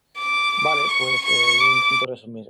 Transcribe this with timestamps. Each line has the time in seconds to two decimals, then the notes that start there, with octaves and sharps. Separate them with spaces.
0.19 D6
0.89 C#6
1.25 C#6
1.60 D6